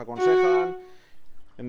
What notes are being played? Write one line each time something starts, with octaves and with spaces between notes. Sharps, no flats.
F#4